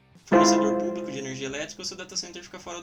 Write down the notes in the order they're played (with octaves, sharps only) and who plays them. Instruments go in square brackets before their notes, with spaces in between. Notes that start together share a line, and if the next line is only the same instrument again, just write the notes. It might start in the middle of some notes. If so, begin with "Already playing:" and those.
[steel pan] G#3 E4 F4 C5